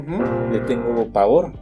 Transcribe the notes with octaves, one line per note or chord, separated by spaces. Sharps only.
C2 A#2 G3 C4 F4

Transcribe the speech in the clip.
le tengo pavor.